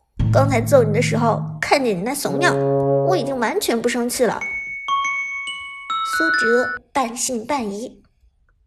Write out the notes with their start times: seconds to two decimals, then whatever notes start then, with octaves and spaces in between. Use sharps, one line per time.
0.19 A2 D#3
2.27 C#3
4.41 C#7
4.88 C#6
5.05 C#7
5.47 F#7
5.90 E6
6.13 F#6
6.34 A6